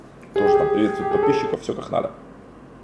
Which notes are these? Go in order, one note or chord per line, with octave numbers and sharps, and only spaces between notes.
G#4
G4
G#4
G4
G#4
A4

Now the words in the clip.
тоже там приветствует подписчиков, все как надо.